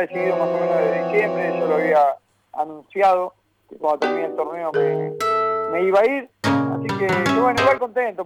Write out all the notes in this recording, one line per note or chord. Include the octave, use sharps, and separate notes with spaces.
E3 F3 C4 F#4 C#5
B3 D#4 F#4 G4 D5
D#3 G#4 A#4
F#2 A4 E5
A#2 C#3 A#3 C#4 D#5
G3
F#3 G3
C#4 E5
G4 G#4 C5 D#5 E5